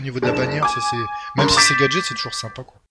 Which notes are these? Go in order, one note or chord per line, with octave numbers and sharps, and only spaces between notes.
F#1 D4 E7
G#5 D6
G2 C#3 A#4 C6
D6 G6 A6 B6 D7 E7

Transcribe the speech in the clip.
niveau de la bannière. Ça c'est, même si c'est gadget, c'est toujours sympa quoi.